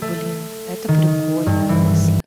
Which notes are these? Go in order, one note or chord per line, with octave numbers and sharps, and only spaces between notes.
A3
D#3
G2
E3